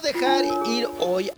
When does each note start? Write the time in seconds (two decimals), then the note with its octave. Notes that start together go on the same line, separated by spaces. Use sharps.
0.15 F4
0.26 D4
0.38 C#5
0.50 A#4
0.61 G#4